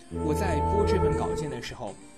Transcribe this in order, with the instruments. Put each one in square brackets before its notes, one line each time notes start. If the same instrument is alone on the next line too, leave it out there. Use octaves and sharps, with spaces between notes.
[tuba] E2 [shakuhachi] A4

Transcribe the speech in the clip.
我在播这份稿件的时候，